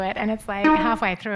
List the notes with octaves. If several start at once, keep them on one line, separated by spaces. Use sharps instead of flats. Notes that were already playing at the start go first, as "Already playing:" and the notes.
D#4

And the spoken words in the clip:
it. And it's like halfway through,